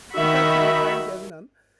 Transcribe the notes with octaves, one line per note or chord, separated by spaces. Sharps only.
D#3 F#4 E5 B5